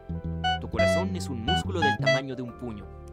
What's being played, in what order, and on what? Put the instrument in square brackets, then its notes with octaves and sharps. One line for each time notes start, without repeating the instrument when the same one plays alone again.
[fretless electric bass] E2
E2
[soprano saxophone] F#5
[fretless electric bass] E2
[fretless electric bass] F#2 [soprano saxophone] E5
[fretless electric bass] E2 [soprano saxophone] F#5
[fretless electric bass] F#2
[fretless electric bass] G#2 [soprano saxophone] G#5
[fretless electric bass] C#3
[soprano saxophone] E5